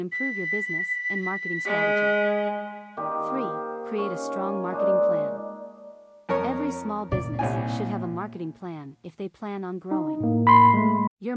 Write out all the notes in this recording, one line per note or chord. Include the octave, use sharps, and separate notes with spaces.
B6
G#3
D#3 A#3 G4
C5
C#4 F4
A#3 G#5
G#3 D4 D#4
F2 A#4 C#5
A#2 D5
C2 A2 G#5
D#4
A2 A#3
B5 C6
G#3 A3